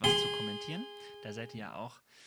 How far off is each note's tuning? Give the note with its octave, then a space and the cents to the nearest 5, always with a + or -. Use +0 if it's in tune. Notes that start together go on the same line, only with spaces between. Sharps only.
G#4 -15 C6 +0